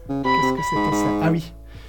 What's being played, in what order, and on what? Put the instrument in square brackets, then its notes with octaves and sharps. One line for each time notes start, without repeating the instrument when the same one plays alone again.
[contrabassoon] C#3
[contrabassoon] C3 [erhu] B5
[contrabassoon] C3
[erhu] B5
[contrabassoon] G#2
G#2